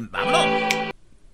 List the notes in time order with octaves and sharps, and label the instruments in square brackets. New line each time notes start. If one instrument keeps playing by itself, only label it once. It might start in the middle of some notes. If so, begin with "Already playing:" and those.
[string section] E3 A3 C#4 G4 B4